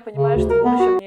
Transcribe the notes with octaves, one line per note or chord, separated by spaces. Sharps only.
C#3
D2
A#4
B3
F#4